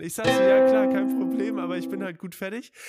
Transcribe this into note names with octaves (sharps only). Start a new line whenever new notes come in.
E3 C4